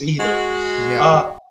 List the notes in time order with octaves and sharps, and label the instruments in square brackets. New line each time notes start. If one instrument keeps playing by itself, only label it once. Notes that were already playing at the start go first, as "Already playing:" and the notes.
[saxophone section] G#3 F#4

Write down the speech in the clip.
either. Yeah. Uh,